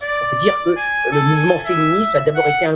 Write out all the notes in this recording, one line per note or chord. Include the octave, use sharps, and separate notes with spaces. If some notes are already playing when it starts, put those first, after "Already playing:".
D5
G#5
A4
G#5
E5
F#5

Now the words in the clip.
on peut dire que le mouvement féministe a d'abord été un